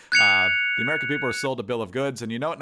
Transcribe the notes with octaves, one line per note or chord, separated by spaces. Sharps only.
F#6 G#6 C#7 F7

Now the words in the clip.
uh, the American people are sold a bill of goods, and you know it in